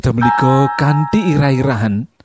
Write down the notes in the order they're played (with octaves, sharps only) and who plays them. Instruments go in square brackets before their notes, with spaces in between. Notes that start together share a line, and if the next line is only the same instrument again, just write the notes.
[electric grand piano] G#5 A#5 E6 G6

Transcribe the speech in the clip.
udah menika kanthi ira-irahan